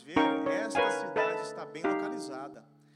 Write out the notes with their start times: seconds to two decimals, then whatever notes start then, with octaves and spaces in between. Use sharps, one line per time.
0.16 C#4 D#4 A#4 F5 G5 C#6
0.46 C#5
0.75 A#4 B4 C#5 F5 G#5
1.16 A4 B4 D#5 E5 A5 B5
1.84 D#4 G4 F5